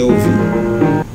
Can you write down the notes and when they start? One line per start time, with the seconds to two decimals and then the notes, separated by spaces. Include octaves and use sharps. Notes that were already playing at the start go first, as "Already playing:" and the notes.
0.09 G#3
0.24 F3
0.39 A#2
0.52 A#2
0.81 D#3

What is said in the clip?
a ouvir.